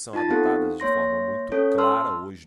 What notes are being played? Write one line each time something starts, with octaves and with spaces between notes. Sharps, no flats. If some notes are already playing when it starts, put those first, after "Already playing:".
D#4 F4 A5 A6
B3 C4 D#4 G4 A4
A#3 C#5 C6 A#6
C#4 A4 C#5
A5 C6 E6 F6